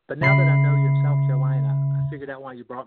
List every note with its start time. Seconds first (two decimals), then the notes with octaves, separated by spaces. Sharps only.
0.21 C#3 E5 B5 C7